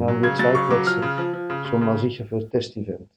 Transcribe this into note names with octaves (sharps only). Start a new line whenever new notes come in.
F#3
C#3 G#6
F#3 A6
C#3 C#6
F#3 D6
F3 F6
C#3
F3
F3
C#3
C#3
C#3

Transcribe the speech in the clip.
haben wir zwei Plätze schon mal sicher für das Testevent.